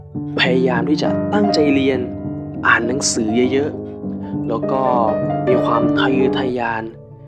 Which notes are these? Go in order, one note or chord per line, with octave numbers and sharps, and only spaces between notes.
D3
F3
D3
G2 D#5
G2
F5
D#5
G#1
G2
D3
G#1
G2 D#5
G#1
F5
G#1
G#3
G1
D3
G#3 D#5
D5
G1
D#5
D3
F5
D5
D3 D#5
D5
D3
G4
G1
G#4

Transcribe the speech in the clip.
พยายามที่จะตั้งใจเรียนอ่านหนังสือเยอะๆ แล้วก็มีความทะเยอทะยาน